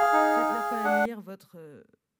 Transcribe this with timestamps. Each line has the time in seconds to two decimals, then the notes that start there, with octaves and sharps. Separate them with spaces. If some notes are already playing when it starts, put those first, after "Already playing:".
Already playing: G#4 F5
0.13 D#4
0.48 G#4
0.84 D4 F#5